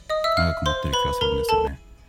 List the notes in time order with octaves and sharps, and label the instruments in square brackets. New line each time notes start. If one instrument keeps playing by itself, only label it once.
[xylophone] D#5 D#6
E5 E6
F5 F6
C5 C6
B4 B5
A#4 A#5
A4 A5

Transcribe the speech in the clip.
長く持ってる気がするんですよね。